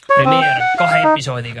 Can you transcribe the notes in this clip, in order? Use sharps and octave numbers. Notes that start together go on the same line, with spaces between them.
C#5
C4
G5
F#5
F5
F5
D#4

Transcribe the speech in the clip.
premeer kahe episoodiga.